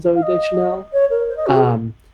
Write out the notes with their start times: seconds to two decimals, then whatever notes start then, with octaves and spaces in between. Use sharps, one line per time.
0.15 F5
0.22 D#5
0.92 C#5
1.10 A#4
1.29 C5
1.36 D#5
1.46 F#4
1.55 G#4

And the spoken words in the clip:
Zooey Deschanel. Um,